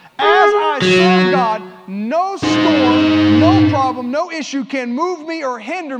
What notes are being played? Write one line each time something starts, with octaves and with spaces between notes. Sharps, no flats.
G#4
F#3
D#4 C5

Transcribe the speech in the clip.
As I serve God, no storm, no problem, no issue can move me or hinder